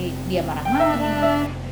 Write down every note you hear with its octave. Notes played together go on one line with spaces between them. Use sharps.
G5
E5
E5